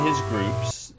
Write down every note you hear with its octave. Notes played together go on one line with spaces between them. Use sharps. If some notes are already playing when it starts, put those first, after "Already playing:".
Already playing: B3 E4 G4 C#5
G2
A#2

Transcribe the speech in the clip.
his groups